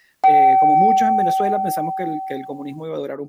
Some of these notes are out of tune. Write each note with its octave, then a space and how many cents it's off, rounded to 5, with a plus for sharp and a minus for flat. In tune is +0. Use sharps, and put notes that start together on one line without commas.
G5 -40